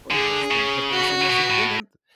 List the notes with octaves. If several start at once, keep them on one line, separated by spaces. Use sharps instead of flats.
D3 G#4
C#3
F#4
B2
A2